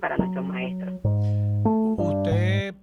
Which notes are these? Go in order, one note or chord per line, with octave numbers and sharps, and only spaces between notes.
F#3
G#2
A3
G2
G#2